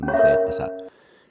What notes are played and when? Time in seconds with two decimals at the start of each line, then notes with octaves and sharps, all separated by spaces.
0.03 C#4
0.08 C#5
0.14 E5
0.19 A#4